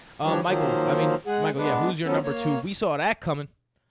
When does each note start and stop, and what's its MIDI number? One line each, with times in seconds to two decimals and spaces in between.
0.24 0.40 52
0.24 0.40 53
0.24 0.40 55
0.24 0.40 62
0.24 0.40 73
0.46 1.15 51
0.46 1.15 53
0.46 1.15 54
0.46 1.15 58
0.46 1.15 72
1.27 1.50 56
1.27 1.50 68
1.27 1.50 78
1.27 1.50 80
1.57 1.90 56
1.57 1.90 59
1.57 1.90 62
1.57 1.90 71
2.06 2.19 53
2.06 2.19 54
2.06 2.19 59
2.06 2.19 61
2.06 2.19 69
2.23 2.59 58
2.23 2.59 73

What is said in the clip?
Um, Michael, I mean Michael, yeah. Who's your number two? We saw that coming.